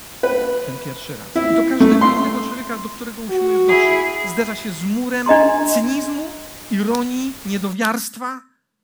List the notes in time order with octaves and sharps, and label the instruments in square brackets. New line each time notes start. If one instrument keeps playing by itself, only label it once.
[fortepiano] B4
E4
A3
C6
[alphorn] F#4
[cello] E4 G#4
[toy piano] D4 D#5 A#5 C6